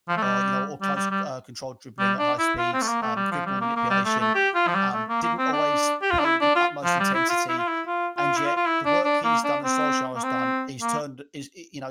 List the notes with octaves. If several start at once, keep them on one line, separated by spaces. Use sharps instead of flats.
F3
A3
G3
G3
G3
G3
G3
D4
E4
F4
C4
A3
A#3
A3
G3
F3
G3
A#3
A#3
G3
A3
A3
G4
F4
F3
G3
A3
A#3
A#3
C4
D4
G4
F4
D4
E4
D4
F4
F3
G3
E4
F4
E4
F4
E4
F4
F4
E4
F4
F4
E4
D4
D4
A#3
D4
C4
A#3
C4
A#3